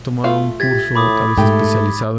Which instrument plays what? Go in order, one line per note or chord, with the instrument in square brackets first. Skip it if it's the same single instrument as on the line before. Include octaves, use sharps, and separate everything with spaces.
[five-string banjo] A3 F4 F5
[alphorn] G4 [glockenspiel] G#6 A6 B6
[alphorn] A2 [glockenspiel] B5 D6 D#6
[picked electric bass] G#2 [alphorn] A3 [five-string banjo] G4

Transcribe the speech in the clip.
tomado un curso tal vez especializado